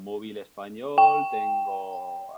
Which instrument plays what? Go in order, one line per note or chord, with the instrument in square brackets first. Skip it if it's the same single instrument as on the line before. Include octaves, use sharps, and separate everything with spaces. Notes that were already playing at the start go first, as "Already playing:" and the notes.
[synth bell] G5